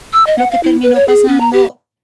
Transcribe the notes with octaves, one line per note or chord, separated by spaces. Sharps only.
E6
D#5
F#5
F5
E4
B4
C#5
G#4
C#4
A#5
G4